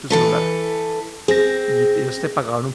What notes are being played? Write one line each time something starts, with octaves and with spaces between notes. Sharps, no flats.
E3 A4 B4
C4 G#4 A#6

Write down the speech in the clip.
tu celular. Y ellos te pagaban un